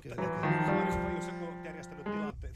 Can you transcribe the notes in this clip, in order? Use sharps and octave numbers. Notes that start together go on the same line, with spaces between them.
E3 F#3
D#3 F3
F3 G3
G#3